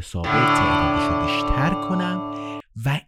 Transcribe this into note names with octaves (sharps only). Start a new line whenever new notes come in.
A2 D3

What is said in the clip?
ثابت تعدادش رو بیشتر کنم و